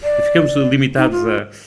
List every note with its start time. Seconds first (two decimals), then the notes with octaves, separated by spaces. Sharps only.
0.04 D5
0.97 D#4
1.11 F4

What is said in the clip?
ficamos limitados a,